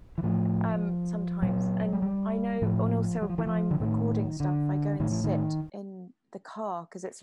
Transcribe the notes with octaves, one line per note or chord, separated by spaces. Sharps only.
E3
A2 F3
A#2 F#3
G#3
G3
A2 F3
F#3
F3
E3
F3
D3
A2 D#3
D3
A2 D#3
E3
D#3